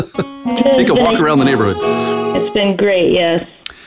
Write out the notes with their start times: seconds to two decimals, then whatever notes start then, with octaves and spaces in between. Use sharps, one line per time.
0.15 C#4
0.45 A#3 B3
0.88 D#2
1.36 G#2 F3 A#3 G#4
1.81 A#2 E3 F#4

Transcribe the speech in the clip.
Take a walk around the neighborhood. It's been great, yes.